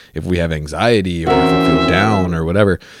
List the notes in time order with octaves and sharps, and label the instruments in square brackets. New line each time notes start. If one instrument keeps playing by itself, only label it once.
[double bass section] E3 C4 C#4 [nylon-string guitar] F#4 A#4 [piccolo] E5